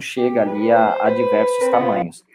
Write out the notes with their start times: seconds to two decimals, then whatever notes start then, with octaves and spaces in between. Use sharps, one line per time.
0.18 G4
0.47 B4
0.75 C5
1.05 B4
1.62 C4
1.73 B3
1.82 F4